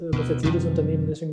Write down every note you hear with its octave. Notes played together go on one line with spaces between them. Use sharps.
D2 B2
F#2 C3 F3 G3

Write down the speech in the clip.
muss jetzt jedes Unternehmen deswegen